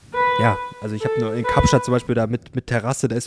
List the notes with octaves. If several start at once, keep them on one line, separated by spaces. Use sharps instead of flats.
B4
A4
B4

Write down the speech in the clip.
ja, also ich habe nur in Kapstadt zum Beispiel da mit, mit Terrasse, da ist